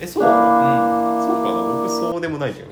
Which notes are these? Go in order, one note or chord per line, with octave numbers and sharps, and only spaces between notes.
E3 A#3 D4